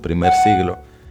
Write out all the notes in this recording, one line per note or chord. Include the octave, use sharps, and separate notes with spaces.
F#5